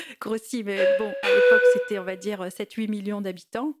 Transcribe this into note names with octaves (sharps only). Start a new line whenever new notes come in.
C#5
B4